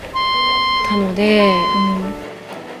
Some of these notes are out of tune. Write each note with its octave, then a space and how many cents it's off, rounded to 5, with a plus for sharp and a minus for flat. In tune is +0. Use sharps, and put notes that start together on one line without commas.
C6 +0
C6 -20